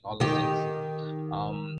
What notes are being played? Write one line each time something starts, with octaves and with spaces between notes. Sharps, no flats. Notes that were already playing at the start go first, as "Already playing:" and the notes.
D#3 G4